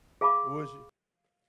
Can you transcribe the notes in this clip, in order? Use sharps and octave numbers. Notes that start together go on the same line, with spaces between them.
G#4 F5 A5 B5 D6